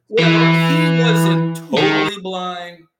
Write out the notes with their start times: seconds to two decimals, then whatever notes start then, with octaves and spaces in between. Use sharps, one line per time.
0.19 E3
1.78 D#3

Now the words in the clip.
Well, he wasn't totally blind,